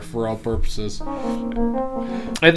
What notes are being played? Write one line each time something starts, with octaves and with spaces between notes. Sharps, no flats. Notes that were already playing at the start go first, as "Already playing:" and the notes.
Already playing: D#4
D#4
C#4
C4
A#3
A#3
C4
A#3
F#3
A3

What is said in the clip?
for all purposes. And